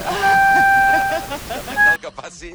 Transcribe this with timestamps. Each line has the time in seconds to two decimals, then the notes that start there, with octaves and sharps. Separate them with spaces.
0.22 G5
1.77 G#5